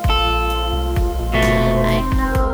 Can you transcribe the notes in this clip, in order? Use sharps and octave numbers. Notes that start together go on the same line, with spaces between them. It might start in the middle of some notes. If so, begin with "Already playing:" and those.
A4
B2 A3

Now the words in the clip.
I know